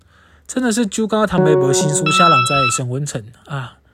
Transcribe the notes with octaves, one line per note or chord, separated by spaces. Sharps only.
F#3
E6